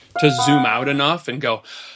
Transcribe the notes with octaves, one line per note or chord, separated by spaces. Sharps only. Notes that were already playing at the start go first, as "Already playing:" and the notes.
F5
B3
F#5